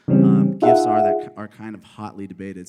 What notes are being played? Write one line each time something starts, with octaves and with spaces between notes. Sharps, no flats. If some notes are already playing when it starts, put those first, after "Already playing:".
C#3 E3 G3 C4 C#4
D#4 F4 G#4 E5 F#5